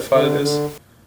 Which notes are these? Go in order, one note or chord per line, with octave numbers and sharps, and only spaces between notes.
D3
D3